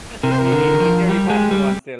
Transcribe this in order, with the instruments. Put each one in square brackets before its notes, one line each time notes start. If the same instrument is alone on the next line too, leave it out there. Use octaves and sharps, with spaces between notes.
[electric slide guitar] C3 [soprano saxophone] A#4
[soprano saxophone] C5
A#4
[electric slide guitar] D3
D#3
F3
[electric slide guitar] G3 [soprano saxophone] G4
[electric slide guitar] G#3
G3